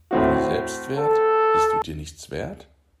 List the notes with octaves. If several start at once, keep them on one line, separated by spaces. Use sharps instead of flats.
A2 C4 F#4
A4